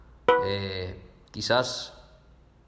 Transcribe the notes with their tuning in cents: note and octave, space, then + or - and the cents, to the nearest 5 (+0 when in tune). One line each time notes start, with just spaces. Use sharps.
B4 -5